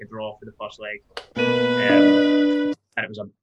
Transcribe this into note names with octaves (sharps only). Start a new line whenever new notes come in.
B2 A#3 B4 D#7
D4 D#5